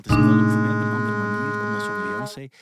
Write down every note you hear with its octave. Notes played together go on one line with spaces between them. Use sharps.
A2 C3 G#3 D4 D#4